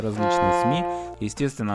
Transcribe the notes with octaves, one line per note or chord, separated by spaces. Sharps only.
F3